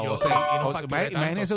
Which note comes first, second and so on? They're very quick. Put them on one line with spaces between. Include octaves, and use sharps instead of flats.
D5 C#6 F#5 C6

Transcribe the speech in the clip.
Y yo- o sea, y- y no o- facturé imag- imagínese tanto.